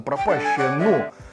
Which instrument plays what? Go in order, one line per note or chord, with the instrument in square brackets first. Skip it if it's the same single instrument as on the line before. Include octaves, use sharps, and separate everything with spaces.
[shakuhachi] G5
[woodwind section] D3 G3 A4 [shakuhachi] F#5
[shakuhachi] G#5
[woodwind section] G3 C#5 D6 [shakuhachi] F#5
[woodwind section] D3 G#3 [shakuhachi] E5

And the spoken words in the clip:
пропащее, но